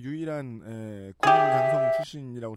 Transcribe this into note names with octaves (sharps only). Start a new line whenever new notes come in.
G4 G#4 E5